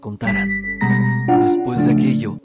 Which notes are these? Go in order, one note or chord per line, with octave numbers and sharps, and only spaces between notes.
G1 G3 B6
B2 G3 G#3 A#5 A#6
D4 F4 F#5
C#3 F3 A3 D4